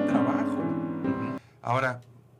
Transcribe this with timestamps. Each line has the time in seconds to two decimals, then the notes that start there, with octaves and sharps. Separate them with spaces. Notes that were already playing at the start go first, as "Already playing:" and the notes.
Already playing: G#2 B3 C#4 D4
0.10 C4
0.14 G#2 C#4
0.59 E3
1.04 G3 C4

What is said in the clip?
trabajo. Ahora,